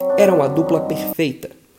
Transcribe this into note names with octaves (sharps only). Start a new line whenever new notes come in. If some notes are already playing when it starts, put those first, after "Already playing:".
Already playing: F#3 C4
F#2 D4
F#2
F#2
G2 D#4
G2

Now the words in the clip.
Eram a dupla perfeita.